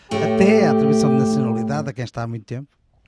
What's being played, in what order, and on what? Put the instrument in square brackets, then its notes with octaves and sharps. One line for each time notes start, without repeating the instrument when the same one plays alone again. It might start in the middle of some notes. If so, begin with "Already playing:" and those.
[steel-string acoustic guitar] A2 A3 [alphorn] G4